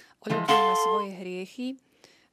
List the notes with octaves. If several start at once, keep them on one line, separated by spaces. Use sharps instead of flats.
E3 F3 G#3
A4 F5 F#5 C6